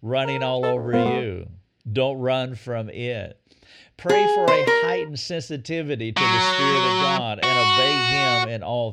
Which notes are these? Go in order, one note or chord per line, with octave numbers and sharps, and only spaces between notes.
A#4
A4
D2
B3 F4 A#4 C5
A3 B3
G#4
C5
A#4
F#3
F#4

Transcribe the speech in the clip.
running all over you. Don't run from it. Pray for a heightened sensitivity to the Spirit of God and obey Him in all